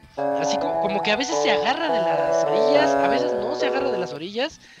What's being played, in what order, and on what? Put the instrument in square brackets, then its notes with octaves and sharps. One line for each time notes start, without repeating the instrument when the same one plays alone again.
[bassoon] C#3 [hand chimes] D5 F#5
[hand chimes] F#5 A5
[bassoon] E3
[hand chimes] E5 G#5
F#5 A5
[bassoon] D3 [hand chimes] G#5 B5
[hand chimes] B5
F#5 A5
A5
[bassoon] E3 [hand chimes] E5 G#5
[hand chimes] D5 F#5
[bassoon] E3
[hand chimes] C#5 E5
[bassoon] D3
[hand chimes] C#5 E5
[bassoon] C#3 [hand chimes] B4 D5
[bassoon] B2
[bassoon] B2 [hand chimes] G#4 B4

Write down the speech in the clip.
Así como, que a veces se agarra de las orillas, a veces no se agarra de las orillas.